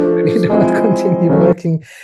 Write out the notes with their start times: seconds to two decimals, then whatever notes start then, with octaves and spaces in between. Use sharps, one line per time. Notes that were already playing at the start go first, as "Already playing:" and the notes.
Already playing: F3 A3 D4
0.48 F3 G#3 C4 E4
1.29 C#3 F#3 A3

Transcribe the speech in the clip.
We don't continue working